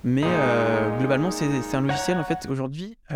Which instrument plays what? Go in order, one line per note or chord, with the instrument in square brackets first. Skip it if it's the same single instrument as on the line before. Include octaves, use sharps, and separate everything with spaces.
[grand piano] A#2 G#3 [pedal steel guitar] D#4
[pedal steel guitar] C#5 F#5 A#5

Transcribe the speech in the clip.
Mais globalement, c'est un logiciel en fait aujourd'hui